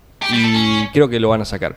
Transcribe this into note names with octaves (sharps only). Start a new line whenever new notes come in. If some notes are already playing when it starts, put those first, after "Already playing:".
G4
G3
A4
C#4